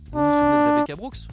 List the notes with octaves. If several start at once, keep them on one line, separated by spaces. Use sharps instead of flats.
D4